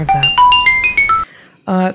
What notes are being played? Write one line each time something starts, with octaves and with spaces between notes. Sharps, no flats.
G5
F7
B5
F7
C7
D#7
C#7
E6